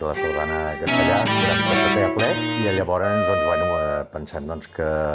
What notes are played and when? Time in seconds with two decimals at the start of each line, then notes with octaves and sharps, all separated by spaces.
0.15 G4
0.88 B2 C#4 D#4 E5
1.26 A2 E3 G3 G4 B5
1.65 E4 F#4 C#5
2.20 A#2 D#4
3.04 D#5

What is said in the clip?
de la Sardana de Castellà, 47è plec, i llavors, doncs, bueno, eh, pensem doncs, que